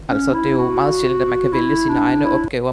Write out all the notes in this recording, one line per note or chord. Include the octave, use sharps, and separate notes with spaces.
C#4
E4
F#4
E4
D4
E4